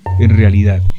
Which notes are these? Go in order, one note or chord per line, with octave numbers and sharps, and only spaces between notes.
F#2